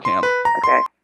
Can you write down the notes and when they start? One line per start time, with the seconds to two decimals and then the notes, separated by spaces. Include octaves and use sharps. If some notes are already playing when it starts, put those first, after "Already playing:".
0.05 C6
0.23 B4
0.45 A#5
0.64 C6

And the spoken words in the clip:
camp. Okay.